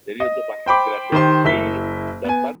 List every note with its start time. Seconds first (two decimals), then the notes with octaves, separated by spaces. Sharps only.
0.20 D#5
0.66 C5 G5 B5 D6
1.12 D#3 G4 C5 C6
1.44 F#1 E4 A#4 B6 G7
2.25 B3 G#5